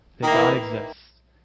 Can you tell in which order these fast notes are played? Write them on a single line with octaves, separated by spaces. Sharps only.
D#3 A#3 E4 E3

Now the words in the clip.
that God exists,